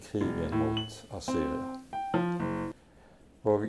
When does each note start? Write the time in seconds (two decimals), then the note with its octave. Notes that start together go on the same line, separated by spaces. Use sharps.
0.21 E1
0.52 A2
0.77 F#7
1.28 C4
1.93 G5
2.14 F3
2.40 F#1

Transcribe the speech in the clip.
krigen mot Asyria. Og